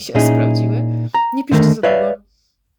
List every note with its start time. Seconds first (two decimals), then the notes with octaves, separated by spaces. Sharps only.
0.15 A#2 C#4 D#4 E4 G#4
1.14 A#5
1.51 D3 D#3 A3 A#4
1.83 B4 C#5 D5 E5 F5